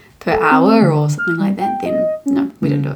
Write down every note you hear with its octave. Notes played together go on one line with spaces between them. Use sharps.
A4
C4
D3
F6
G3
G5
D#5
C#4